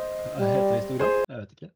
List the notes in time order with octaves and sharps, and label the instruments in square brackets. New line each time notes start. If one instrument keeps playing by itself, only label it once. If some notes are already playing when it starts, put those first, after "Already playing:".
Already playing: [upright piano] C5 D#5
[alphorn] G3
[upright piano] G#4 C5